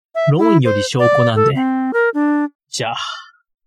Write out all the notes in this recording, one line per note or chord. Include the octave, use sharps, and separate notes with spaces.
E5
E4
C5
D5
A4
C4
A#4
D4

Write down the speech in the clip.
論より証拠なんで。じゃあ、